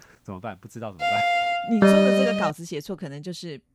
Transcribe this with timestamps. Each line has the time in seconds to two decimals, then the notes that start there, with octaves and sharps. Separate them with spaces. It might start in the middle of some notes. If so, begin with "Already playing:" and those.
1.00 F5
1.82 G3 D#5